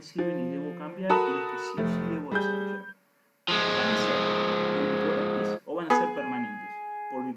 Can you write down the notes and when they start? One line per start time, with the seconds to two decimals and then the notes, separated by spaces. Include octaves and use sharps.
0.19 F3
1.10 F#4 A4 A#4 A5 B5 D#6
1.77 F1 A3
2.31 G3 G#4 G6
3.48 F3 G#3
5.90 B3 G#4